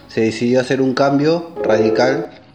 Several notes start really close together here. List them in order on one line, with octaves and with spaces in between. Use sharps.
G#4 C5 F4 E4 A4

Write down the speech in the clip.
se decidió hacer un cambio radical